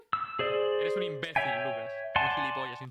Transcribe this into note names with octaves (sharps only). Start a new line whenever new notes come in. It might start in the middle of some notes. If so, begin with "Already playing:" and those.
E6
G#4 C5 D5
C#5 E5 G5 G#5
D5 F#5 G#5 A5 C6